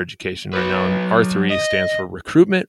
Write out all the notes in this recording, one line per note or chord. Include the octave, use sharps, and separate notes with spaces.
F#3 B4
D#5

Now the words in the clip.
education right now. And R3 stands for recruitment,